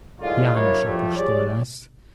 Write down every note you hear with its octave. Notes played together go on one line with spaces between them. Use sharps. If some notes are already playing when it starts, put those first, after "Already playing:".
A2 D3 F#3 G#3 A#3 F4
F#3 A#3 D4 E4 A#4 C#5
F3 G3 A3
G3 G#4 C#5 D5